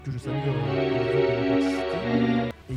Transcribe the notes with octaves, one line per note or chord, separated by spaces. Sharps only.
C#3 D#4 G#4
C#4 F#4 G4 A#4 E5 C#7
B2 A#3 C#4 D4 F5 A#6